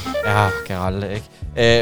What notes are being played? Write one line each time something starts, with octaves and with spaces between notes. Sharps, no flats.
C4
D5
A#4